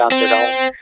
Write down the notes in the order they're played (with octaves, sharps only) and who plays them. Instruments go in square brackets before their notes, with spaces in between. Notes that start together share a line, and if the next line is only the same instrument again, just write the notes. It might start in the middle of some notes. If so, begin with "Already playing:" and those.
[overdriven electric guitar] C4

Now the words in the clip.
Antes aún